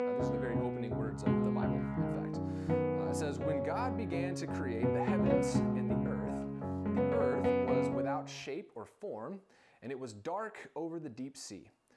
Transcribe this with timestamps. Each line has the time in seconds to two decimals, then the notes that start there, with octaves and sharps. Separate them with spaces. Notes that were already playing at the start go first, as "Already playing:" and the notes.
Already playing: B3
0.19 C#2
0.54 B2
0.91 C#2
1.26 B2 G#3
1.62 C#2
1.97 D#3
2.33 F#2
2.68 D#3 B3
3.05 F#2
3.40 C#3 C#4
3.76 F#2
4.12 C#3
4.48 F#2
4.83 B2 B3
5.07 G#3
5.18 C#2
5.26 C#4
5.30 B3
5.54 B2 G#3
5.89 C#2
6.26 C#3
6.61 F#2
6.86 G#3
6.96 C#3 B3
7.12 C#4
7.20 B3
7.32 F#2
7.44 B3
7.68 C#3 B3
7.92 C#4